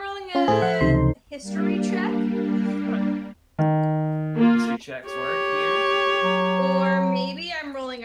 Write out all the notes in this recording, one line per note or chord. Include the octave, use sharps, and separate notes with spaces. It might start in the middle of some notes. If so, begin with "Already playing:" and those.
C#4 F4
A2 G#4 A4 C5
F3 F#5
C#2 C3 E3 C#4 D#4 C6
G3 A#3 D4
D#3
A#3 F4
G4 C#5
F#3